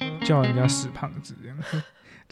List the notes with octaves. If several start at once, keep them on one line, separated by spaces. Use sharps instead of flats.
D#3 C4
A#3 C#4
C4
G#3
C#4
C#3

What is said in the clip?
叫人家死胖子，这样子，